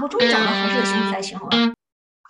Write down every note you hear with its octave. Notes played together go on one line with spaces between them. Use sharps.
A#3
A3
G3
A#3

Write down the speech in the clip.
我终于找到合适的形容词来形容了，